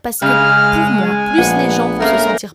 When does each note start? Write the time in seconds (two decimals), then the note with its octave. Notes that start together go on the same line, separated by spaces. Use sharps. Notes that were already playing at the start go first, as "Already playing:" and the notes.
0.22 C#3 G#3 F6
1.04 G#5
1.38 A#1 B3 F#5
2.00 A3 A#3 C#4 A#4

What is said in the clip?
parce que pour moi, plus les gens vont se sentir